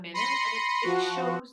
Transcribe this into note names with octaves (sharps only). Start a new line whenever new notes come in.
B5 C6 A#6 C7 C#7 D#7
F3 F#4